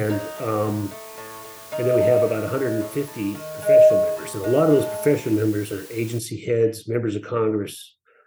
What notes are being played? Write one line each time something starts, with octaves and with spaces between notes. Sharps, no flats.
F#3 D#4
A3
C3
A3
A2
A2
D#3 D#4
A3
D#3
G#3
A2
A2
D#3
G#3
D#3
A2
G#3
A2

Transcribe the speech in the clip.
And um, and then we have about 150 professional members, and a lot of those professional members are agency heads, members of Congress,